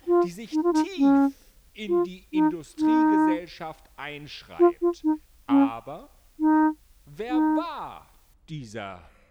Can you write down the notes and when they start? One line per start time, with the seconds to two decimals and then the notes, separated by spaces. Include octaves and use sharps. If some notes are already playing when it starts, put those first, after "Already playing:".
0.07 F4
0.53 D#4
0.63 F4
0.73 D#4
0.98 C#4
1.88 F4
2.33 D#4
2.79 D#4
4.59 F4
4.82 F4
5.04 D#4
5.49 C#4
6.40 D#4
7.30 D#4